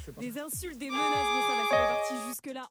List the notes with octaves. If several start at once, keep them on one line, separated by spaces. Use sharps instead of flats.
G#4 D6
C#5 D#5